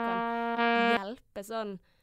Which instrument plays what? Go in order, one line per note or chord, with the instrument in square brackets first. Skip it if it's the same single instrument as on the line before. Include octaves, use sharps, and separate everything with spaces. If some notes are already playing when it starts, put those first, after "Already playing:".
Already playing: [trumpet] A#3
A#3